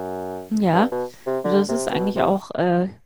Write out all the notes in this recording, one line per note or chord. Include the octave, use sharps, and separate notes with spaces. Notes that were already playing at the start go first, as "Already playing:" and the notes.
Already playing: F#2
G2
B2
C3
D3
C3
B2
C3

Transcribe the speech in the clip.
Ja, das ist eigentlich auch äh,